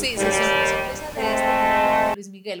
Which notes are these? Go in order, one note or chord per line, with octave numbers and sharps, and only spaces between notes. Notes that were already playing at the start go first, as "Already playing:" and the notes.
D#2 G3
G#3 A3 C4